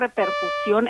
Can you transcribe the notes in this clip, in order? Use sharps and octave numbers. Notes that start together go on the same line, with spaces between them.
D5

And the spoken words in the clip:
repercusión